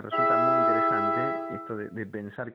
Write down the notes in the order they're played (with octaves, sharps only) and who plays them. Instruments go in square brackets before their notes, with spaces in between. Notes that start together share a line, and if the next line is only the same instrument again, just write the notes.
[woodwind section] E4 G4 G#4 E5